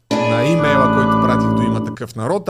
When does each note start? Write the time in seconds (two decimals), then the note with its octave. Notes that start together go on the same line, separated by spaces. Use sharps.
0.11 D4 G#4 B5
0.59 A1 D6 F#6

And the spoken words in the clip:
на имейла, който пратих до има такъв народ.